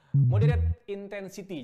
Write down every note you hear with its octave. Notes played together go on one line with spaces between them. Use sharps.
C#3
B2
G#2
D3
E2